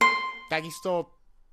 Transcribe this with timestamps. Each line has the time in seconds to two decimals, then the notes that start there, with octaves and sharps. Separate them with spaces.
0.01 C6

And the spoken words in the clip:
takisto